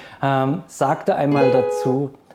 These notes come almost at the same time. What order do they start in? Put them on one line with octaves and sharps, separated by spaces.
G#4 G#5 B4